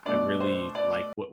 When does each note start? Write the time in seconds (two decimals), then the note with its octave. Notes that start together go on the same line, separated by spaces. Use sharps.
0.05 B2 A3 D4 D5
0.40 C5
0.75 D5